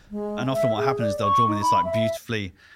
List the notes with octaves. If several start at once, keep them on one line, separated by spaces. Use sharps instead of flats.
G#3
E5
G#4
D5
C#6
D#4
B5
E5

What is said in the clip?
And often what happens is they'll draw me this like beautifully